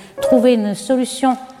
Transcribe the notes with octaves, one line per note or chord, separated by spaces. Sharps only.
C#5
D#5
C5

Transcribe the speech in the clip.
trouver une solution